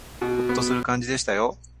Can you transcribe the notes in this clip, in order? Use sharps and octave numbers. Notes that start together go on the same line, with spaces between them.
B2 F#4
B3